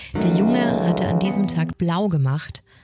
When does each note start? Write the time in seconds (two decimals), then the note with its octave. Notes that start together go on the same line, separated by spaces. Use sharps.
0.15 C#2 D#3 F#3 A3 C#4
1.25 E2 B3